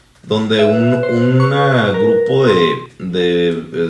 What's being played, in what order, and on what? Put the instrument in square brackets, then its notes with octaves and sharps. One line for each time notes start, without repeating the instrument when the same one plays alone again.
[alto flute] B4 [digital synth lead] E5
[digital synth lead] C5
C#6
A#4
[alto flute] C6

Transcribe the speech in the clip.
donde un un grupo de, de,